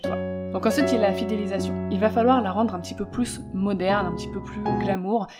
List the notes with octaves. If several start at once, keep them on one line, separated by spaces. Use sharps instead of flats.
F#2 F#3 C#5
C#5
F#2 F#3 E5
F#2 F#3
F#2 F#3 G#5
C#2 B2 G#3
C#2 B2 G#3 B5
C#2 B2 G#3 G#5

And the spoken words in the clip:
toi. Donc ensuite, il y a la fidélisation. Il va falloir la rendre un petit peu plus moderne, un petit peu plus glamour